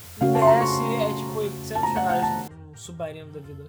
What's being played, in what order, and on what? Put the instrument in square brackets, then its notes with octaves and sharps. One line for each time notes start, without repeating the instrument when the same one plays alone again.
[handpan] C#3 A3 C#4 F#4 [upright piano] F5
[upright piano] A5
C6
A#5
C#6
A5
A#5
F#5
F#5
A5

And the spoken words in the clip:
um DS é tipo 800 reais num Submarino da vida.